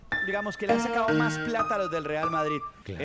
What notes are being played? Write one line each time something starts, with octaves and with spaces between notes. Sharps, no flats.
A6
A#3
D#3
D#6
D6